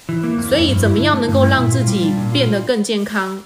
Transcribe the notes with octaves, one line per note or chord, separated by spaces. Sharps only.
E3
A#3
F2
F2
G2
E4
D3
A3
G2
E4
A#2
F4
G3
D4
A#2
F4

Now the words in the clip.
所以，怎么样能够让自己变得更健康？